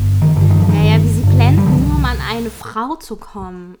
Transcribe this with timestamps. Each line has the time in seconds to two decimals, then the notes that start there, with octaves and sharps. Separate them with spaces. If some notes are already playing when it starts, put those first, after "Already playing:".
Already playing: G1
0.22 D#3
0.36 G2 D3
0.50 D#3
0.60 F3
0.69 D#3
0.79 G1
1.23 G2 D3
1.58 G3
1.66 C2 D3 F3